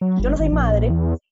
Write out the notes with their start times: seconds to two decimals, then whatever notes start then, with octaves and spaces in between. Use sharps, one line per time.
0.01 F#3
0.19 G1
0.40 G#1
0.52 A#1
0.90 E2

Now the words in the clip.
Yo no soy madre,